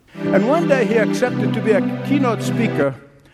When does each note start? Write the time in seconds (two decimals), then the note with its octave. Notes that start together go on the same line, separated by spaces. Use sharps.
0.12 E3 G3 D4 G4
1.24 C3 G3 B3
2.38 C3 E3 G3 B3 E4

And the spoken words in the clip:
And one day he accepted to be a keynote speaker